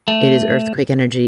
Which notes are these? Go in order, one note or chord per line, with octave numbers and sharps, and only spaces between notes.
A3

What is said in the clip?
It is earthquake energy.